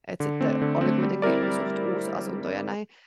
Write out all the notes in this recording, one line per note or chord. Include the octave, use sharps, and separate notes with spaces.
D3
A3 C4
D3
A3 C4
G3
C4 E4 A#4 D5
G3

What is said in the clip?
Että sitten oli kuitenkin suht uusi asunto ja näin,